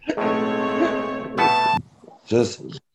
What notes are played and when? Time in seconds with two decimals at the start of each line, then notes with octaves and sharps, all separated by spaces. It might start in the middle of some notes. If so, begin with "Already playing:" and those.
0.17 B1 A2 G#3 A3 C4 C#5
1.38 B2 A3 B3 A5